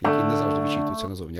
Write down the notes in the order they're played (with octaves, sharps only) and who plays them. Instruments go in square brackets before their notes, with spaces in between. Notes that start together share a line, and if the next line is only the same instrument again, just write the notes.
[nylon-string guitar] D3 [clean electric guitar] A3